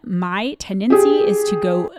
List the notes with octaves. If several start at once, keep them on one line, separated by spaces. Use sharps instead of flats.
G4 G#4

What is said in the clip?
my tendency is to go